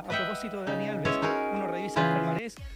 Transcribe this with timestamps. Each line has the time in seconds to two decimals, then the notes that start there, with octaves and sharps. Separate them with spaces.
0.10 B4 D#5 E5 F#5 G5
0.67 C#3 D#4
1.05 G#3 B3 C#4 E4 C#5
1.22 D#4 F#4 G#4 A#4
1.96 C#3 E3 F4 G#4 B4 C5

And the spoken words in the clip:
A propósito de Dani Alves, uno revisa el palmarés,